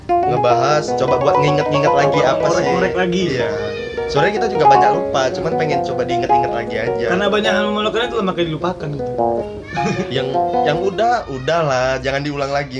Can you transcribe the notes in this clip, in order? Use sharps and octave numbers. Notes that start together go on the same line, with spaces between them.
F4
F#4
G#4
F4 A#4
G#3
B3
D#4 B4
C#5
F#3
B4
B3 C#5
D#4 B4
C#5
F3 B4
G#3 C#5
B4
D#4 C#5
G#3 B4
C#5
B3 B4
D#4 A#4
F3
G#3
D#4 A#4
G#3
B3
B2 A#4
G#3 G#4
B3 F#4
F3 A#4
G#4
G#3 F#4
G#4
C#4
F4
F#3
B3
F3
B3
F4
F4 G#4
G#3
B3
F#3 A#4
A#3
C#4
F#3 C#5
B3
F4
F4 G#5
A#3
C#4
F3
G#3
B3
A#2
G#3
D#4
F4 G#5
F#3
B3
F3
B3
F4
F4